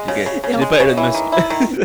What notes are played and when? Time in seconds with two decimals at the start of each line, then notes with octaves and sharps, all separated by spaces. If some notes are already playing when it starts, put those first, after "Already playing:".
Already playing: G#3
0.08 C#3
0.26 C#3
0.44 C#3
0.62 G#3
0.80 C#3
0.97 E3
1.14 D#3
1.32 E4
1.50 D#3